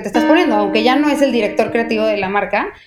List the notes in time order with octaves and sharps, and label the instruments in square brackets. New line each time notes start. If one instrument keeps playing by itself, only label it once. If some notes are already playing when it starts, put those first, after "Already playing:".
[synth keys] D#4 D5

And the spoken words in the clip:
te estás poniendo, aunque ya no es el director creativo de la marca,